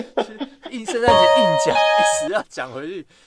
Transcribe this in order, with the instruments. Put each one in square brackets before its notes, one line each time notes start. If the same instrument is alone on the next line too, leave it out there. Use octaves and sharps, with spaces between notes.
[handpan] C#5 [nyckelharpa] D#5 [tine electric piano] A#5
[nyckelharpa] D#5 [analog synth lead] G#5